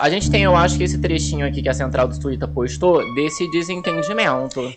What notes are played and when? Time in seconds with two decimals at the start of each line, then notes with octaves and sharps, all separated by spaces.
0.21 D2 D3
2.99 C#6
3.84 D5